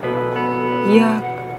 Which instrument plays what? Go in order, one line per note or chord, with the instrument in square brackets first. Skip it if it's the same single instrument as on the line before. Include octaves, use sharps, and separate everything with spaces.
[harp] B2 B4 [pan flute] A4
[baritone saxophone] B3
[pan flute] F#5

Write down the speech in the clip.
Я,